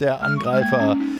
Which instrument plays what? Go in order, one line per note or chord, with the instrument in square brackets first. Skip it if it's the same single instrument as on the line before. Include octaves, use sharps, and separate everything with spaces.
[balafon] G#3 [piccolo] F6
[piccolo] C#6
D#6
[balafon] G#3 [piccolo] F6
[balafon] A#3 [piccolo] G#6
[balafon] C#4
D#4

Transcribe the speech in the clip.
der Angreifer